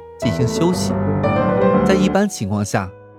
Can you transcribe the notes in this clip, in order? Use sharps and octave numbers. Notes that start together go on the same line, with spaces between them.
E2 E5
A3
B2
G1
G1
D3
A2 D5
B1 C5
B4
G3 C5
D2
D3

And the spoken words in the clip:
进行休息。在一般情况下，